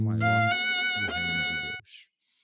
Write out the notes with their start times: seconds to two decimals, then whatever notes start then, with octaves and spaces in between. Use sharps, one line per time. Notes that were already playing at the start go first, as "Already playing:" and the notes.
Already playing: A2
0.22 F5
0.51 F#5
1.10 F#5